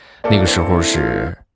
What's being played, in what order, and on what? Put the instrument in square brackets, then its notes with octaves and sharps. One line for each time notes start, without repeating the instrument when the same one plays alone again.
[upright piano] E3 A3 D4 A4 D5 [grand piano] A#3
[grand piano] C4
E4
F4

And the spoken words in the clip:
那个时候是